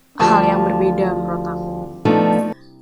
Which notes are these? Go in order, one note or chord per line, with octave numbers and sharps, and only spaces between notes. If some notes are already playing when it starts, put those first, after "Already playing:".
D2 F3 G4 A5
F3 A3 B3 D4 D#4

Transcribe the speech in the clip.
hal yang berbeda menurut aku.